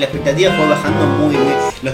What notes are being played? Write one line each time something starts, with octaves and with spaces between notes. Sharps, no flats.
D#3 D#4 A4
G3 F4 B4 C5
G#2 G3 B3 F4 G4 C#5
D#3 G#4 B4